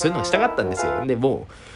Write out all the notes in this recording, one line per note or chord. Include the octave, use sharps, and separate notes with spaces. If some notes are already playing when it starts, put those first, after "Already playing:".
F3
D#3 A3 A#3 E4
F#2
F4 G#4 A4 B4 E5 F5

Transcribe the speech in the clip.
そういうのがしたかったんですよ。でも